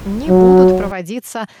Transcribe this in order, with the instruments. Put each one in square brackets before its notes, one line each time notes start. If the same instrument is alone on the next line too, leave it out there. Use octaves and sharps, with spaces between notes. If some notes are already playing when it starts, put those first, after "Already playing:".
[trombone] F#3